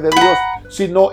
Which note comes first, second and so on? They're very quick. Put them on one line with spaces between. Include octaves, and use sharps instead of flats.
B5 F#5 A#5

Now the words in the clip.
de Dios, sino